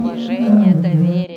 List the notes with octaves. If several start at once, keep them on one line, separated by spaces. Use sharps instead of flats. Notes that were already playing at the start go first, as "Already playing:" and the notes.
Already playing: A#3
B3
A#3
G#3
F#3
D#3
F3
D#3
F3